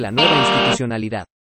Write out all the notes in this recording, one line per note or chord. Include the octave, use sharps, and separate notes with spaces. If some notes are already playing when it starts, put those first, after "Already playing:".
G3 A#3